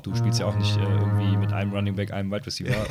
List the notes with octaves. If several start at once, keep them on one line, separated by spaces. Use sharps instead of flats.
A#2
G#2